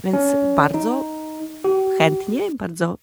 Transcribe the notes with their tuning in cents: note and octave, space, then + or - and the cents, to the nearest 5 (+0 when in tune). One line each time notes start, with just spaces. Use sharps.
C#4 +25
D#4 +0
G4 -45